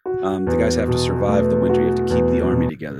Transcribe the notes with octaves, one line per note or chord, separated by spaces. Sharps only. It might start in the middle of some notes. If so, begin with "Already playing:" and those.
F#4
E2
B2
A3
F#4
E2
B2